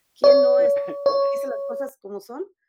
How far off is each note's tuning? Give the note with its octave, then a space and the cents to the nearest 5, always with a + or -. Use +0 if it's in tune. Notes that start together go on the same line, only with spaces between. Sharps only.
C#5 +35
C#5 +5